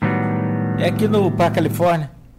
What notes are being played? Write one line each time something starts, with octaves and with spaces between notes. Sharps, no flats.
A2 D#3 F#3 G3 B3 F#4